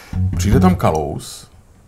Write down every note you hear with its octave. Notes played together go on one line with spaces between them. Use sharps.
F#2
F2
F#2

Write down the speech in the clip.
Přijde tam Kalous